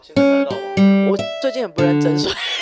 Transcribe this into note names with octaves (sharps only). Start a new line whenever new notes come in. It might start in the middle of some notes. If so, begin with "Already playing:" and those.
C#4
G4
G3
E5
D3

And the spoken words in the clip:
现在看得到吗？我最近很不认真，所以